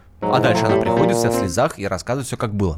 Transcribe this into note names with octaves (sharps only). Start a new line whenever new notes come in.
G#2 F#3
E3
F3
A2 F#3
G3
A#2 F#3
G3
C4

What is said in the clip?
А дальше она приходит вся в слезах и рассказывает все, как было.